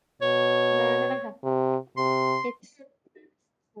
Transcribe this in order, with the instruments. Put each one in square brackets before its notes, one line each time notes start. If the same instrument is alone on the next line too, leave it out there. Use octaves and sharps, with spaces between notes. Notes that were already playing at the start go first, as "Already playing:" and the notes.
[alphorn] B2 [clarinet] C#5
[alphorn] C3
[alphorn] C3 [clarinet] C6